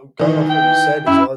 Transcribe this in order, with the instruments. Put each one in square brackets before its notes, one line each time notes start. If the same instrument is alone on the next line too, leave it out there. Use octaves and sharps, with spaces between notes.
[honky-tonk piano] D#3 E3
[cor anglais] G5
[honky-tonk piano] F#2 E5 [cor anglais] E4